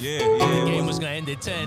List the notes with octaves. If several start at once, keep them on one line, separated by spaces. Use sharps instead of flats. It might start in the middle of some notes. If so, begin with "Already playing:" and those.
A4
E3 C#4 F#4